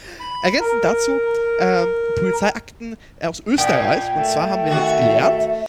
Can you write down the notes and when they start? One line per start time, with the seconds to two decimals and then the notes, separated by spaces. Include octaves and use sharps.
0.20 B5
0.60 A#4
3.58 A#2 G5
4.14 A3
4.68 D#3 F#4 E5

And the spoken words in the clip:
Ergänzend dazu ähm, Polizeiakten aus Österreich. Und zwar haben wir jetzt gelernt,